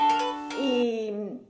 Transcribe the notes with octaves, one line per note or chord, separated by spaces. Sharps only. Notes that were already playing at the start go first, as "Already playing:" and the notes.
Already playing: D4 F#4 A4
A#4
B4
A#4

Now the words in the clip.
Et,